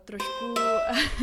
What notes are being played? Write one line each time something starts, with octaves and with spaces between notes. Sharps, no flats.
C5
E5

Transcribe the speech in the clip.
trošku